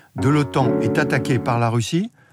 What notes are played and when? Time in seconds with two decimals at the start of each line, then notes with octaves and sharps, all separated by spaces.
0.18 F#2
0.60 D3 F#3 A3 C#4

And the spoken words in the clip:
de l'OTAN est attaqué par la Russie,